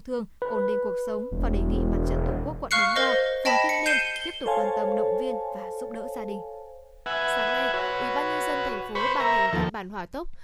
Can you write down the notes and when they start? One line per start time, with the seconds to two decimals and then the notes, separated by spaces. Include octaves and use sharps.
0.42 B4
1.32 E1
2.71 F5 C#6 F6 F#6 C7 C#7
2.96 A#4 C5 D#5
3.45 D#5 G5 A5 B5 B6
3.69 C#7
3.86 G6 C7 C#7 D#7 E7 G7
4.16 G7
4.46 A4 C5 C#5 F5 G#5 A5
7.06 B4 E5 F#5 G#5
7.74 F#4 B4 C#5
8.95 B4 C5 B5 C#6
9.20 A#4 E5 A#5
9.53 D#2 F3 A4